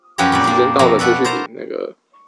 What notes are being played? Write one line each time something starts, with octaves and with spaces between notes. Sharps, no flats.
F#2 F3 G4 B4 C#5 A#5
F2 A#2 D5
A#3 D4
F2 B2 A#3 A#5
A4 B4 D5 E5 F#5
A#4 C5 A5 A#5